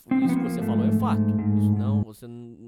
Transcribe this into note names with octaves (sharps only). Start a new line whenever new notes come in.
C4
C4
F3 B3
A#3
G#2 A3
G#2
G#2
G#2